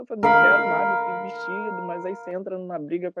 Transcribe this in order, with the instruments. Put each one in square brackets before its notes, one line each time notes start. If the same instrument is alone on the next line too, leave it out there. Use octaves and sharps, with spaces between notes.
[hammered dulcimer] A#4 F5 B5